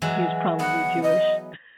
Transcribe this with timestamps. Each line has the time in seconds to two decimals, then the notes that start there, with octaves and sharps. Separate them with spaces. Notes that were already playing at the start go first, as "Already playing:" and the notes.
0.02 E3 F#3 G#3
0.59 B3 F#5
1.03 D#5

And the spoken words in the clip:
He is probably Mm-hmm. Jewish.